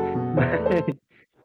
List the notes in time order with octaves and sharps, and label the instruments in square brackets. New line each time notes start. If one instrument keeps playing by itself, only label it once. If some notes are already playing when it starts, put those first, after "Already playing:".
Already playing: [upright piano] F#1 F#4 A4
B2
E2 C5 E5
B4 D5
A3
A4 C5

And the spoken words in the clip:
Mas-